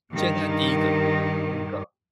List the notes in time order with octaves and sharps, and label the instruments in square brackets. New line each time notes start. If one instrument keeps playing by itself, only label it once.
[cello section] G2 D#3